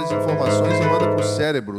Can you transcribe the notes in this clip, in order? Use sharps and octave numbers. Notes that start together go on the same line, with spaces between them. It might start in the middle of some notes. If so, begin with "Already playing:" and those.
Already playing: E3
G#2
E3
G#2
E3
C5
E3 A4 B4
G#2
G#2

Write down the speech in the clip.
as informações e manda para o cérebro.